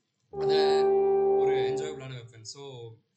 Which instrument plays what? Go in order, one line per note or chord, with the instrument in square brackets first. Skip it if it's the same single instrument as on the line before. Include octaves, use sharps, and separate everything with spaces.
[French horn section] D2 G4